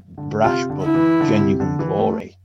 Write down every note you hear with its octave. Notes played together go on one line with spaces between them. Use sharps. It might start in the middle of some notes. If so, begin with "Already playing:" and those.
D3
C3 F4
D3
E4
E3
D3
C3
D3
E3
A3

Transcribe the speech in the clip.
brash but genuine glory.